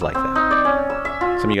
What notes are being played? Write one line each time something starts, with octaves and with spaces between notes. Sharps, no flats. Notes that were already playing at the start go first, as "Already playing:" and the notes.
E6
C4
D#4
D5
C#4
E6
E5
F4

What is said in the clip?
like that. Some of you